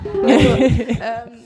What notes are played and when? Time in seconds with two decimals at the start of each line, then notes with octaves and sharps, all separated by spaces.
0.05 G#4
0.14 G4
0.24 C5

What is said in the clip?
Also,